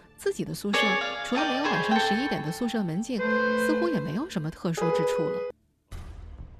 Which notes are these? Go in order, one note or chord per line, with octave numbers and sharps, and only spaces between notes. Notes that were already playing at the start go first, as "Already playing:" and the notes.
G#4 C#5 D5 G#5
F5
D5 D#5 G5 A5
G#4 C5 C#5 B5
A4 G5
A3 B4 C5
G#4 B4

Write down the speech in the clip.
自己的宿舍除了没有晚上十一点的宿舍门禁，似乎也没有什么特殊之处了。